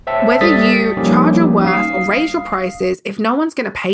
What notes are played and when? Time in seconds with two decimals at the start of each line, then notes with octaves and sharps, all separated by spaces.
0.07 C5 C#5 E5 G5 A5
0.41 G3 A4 D#6 A6 B6
0.97 F3 G3 A#3 C#4 D#4 G4
1.64 F5 D#6 C7